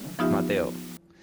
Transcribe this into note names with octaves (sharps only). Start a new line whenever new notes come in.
F3 B3 D#4 F4 G4 E5